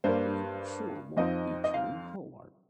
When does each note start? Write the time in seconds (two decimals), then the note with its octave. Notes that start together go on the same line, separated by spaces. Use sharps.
0.04 G2 G3 A#3 C5
1.17 F2 F3 C4 D#4 D#5
1.64 D#5
1.74 F5